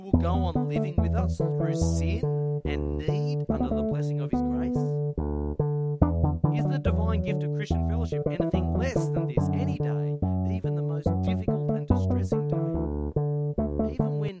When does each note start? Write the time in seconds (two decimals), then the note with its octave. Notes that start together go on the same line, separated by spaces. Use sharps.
0.13 E2 B3
0.34 B3
0.55 D3 B3
0.76 A3
0.97 E2 A3
1.18 F#3
1.40 D3 E3
1.60 E3
1.81 E2
2.23 D3
2.65 D2
3.08 D3
3.49 D2 A3
3.60 B3
3.71 A3
3.91 D3
4.33 D2 B3
4.75 D3
5.18 D2
5.59 D3
6.01 E2 D4
6.23 D3
6.43 D3 E3
6.59 A3
6.65 F#3
6.85 E2 F#3
7.27 D3
7.70 E2
8.12 D3
8.26 D3
8.40 E3
8.53 E2 F#3
8.75 F#3
8.95 D3 E3
9.16 E3
9.37 F#2 D3
9.80 D3
10.22 F#2
10.64 D3
11.06 F#2 E3
11.27 F#3
11.48 D3 A3
11.69 A3
11.90 F#2 B3
12.10 B3
12.32 D3 A3
12.52 E3
12.74 D2
13.16 D3
13.58 D2 A3
13.79 A3
13.99 D3 A3